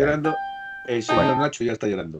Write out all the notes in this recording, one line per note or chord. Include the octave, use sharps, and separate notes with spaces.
G5
D#4 G5 A5